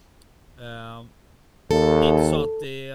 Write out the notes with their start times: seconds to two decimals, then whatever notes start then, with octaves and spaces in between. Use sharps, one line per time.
1.71 D#2 A4